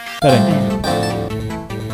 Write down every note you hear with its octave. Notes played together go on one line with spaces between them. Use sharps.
F5
C2 C3 F3 C4 G5
F2 D3 F3 C4 G5
A5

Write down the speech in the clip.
Pera aí. É.